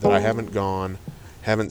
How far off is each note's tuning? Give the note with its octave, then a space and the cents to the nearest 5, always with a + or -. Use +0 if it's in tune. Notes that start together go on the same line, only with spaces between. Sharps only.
G#3 -30 B3 +0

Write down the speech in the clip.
that I haven't gone, haven't